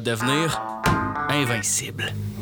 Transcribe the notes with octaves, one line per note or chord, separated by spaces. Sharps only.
F3 G#3
A2
F3 G#3
D3
F#4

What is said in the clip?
devenir invincible.